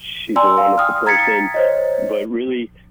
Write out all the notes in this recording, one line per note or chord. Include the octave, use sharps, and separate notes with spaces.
D5 G5 G#5 A#5 C6 E6
F5
G5 D#6 F6
A#5 G#6 A6 B6 C#7
C5 C#5 D#5